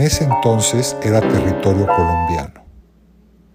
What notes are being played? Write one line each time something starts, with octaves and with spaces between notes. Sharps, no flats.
C#3 D4
G5 A#5
C3 E3 G3 D#5
B4 F5 A5 B5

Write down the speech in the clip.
ese entonces era territorio colombiano.